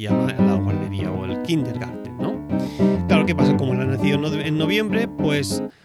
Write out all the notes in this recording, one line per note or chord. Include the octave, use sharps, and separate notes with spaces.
G3 C4 D#4
C3
G3 C4 D#4
G2
D#3 G3 B3
G2
D#3 G3 B3
B2
B3 D#4
B2
B3 D#4
B2
G#3 C4 D#4
B2
G#3 C4 D#4
D2
C3 G3 C4 D#4
D2
C3 G3 C4 D#4
F2
D3 G3 B3 D4
F2
D3 G3 B3 D4
G#2
G3 D4
G#2
G3 D4
D3
G#3 D4
D3
G#3 D4
D2
D3 G3 C4 D#4
D2
D3 G3 C4 D#4
G2
D3 G#3 C4 D#4